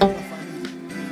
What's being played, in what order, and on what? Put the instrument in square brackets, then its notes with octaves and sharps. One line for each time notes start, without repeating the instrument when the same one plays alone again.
[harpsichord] G3